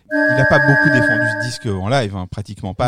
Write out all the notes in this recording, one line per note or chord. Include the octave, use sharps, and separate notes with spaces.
D4 D#5 G6 G#6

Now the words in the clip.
il n'a pas beaucoup défendu ce disque en live, hein, pratiquement pas.